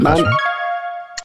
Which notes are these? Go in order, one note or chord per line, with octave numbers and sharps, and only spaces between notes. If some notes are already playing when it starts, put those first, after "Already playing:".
D#5
F6
C#6
G#6
F5